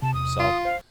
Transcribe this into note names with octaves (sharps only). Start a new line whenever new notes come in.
C3 A5
E2 C3 D#6
F4
C5 F5